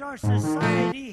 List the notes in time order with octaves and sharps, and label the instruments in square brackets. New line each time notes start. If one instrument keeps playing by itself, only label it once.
[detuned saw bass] G#2
D#3
[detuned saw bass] A#2 [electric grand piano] F3 A3